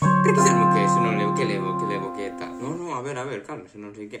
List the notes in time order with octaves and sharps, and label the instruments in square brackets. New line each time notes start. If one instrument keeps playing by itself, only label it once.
[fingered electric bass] D3 F#3 [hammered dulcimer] C5 C#5 C#6
[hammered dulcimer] C4 F4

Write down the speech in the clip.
requisarme que, se non levo, que levo, que levo, que tal. Non, non, a ver, a ver, calma, se non sei que.